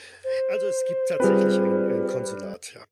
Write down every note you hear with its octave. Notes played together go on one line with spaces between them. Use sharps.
C5
G3 C4 F4 G#4 B4